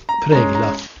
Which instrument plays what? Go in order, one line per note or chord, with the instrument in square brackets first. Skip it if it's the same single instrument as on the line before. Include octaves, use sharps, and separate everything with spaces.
[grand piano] A#5
G#3 C#4 A#5
A#5